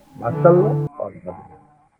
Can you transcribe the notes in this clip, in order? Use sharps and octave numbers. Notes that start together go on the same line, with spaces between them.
D3 E3